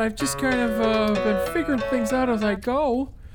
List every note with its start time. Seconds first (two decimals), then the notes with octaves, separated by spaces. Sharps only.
0.20 C#3
0.52 F#3 B3
0.83 C#3
1.15 F#3 B3
1.46 E3
1.78 A3 C#4
2.10 E3
2.41 A3